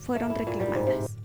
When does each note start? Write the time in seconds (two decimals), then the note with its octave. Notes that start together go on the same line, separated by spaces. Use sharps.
0.15 A3
0.30 E4
0.47 A#2
0.61 G3
0.75 G#2
0.87 C3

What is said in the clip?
fueron reclamadas.